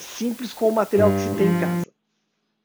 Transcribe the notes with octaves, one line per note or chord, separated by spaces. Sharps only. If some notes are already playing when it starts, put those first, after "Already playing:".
G2
F3